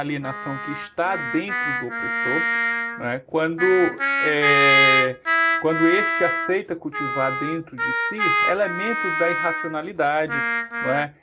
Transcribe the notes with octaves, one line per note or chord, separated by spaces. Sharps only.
G#3
A#3
B3
A#3
B3
C#4
G#4
E4
E4
G#4
A#4
G#4
D#4
A#3
A#3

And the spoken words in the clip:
alienação que está dentro do opressor, não é? Quando é, quando este aceita cultivar dentro de si elementos da irracionalidade, não é?